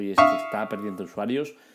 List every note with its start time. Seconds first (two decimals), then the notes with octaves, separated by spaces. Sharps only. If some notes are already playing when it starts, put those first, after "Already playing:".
0.18 E5 F5 C#6 D#6